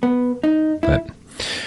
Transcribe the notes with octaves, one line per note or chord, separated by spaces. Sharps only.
B3
D#4
E4